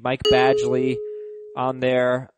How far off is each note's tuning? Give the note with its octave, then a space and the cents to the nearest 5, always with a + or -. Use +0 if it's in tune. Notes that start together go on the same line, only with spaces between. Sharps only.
G#4 +25